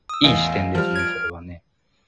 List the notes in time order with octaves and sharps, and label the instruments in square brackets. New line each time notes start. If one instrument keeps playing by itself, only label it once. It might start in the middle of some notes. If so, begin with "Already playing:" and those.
[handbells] D#6 E6
[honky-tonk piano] A1 E2 [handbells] D#5 F5 G#5
[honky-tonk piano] F3 G3 [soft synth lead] F6
[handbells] G#6 D7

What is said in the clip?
いい視点ですね、それはね。